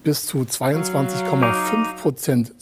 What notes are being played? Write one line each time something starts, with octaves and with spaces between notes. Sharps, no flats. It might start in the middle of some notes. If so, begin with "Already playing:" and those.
F#3 F5
D#4 D6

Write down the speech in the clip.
bis zu 22,5 Prozent